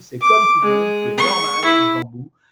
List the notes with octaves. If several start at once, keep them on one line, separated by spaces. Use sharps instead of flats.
D6
G#3
C#6
E4